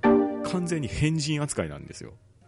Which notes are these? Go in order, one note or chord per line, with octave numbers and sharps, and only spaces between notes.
A#3 D4 G4 D5